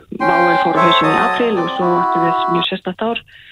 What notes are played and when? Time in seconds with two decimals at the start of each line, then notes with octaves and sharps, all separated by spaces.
0.21 C#4 G5 C6
0.76 A4 C5 C#5 E5
1.03 F#3 D#5 A5 D#6
1.56 C4 D5
1.81 E4 F#4